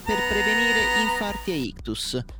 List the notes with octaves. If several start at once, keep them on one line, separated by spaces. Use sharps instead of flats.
B3 A#5